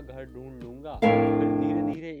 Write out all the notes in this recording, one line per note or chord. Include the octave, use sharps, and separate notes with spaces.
F2 A2 D4 E4 A#4 F5